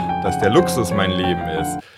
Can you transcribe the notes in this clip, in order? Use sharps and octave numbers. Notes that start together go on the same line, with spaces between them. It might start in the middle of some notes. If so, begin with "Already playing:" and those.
Already playing: F2 C#3 F#3 G#5
G5
C#3 F#5
F#5
F2 C5
F2 C#5
F1 G5
F5
D3 F#5